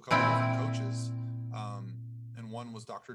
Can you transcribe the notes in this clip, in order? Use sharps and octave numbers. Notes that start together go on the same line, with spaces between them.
A#2 C4 E4 G5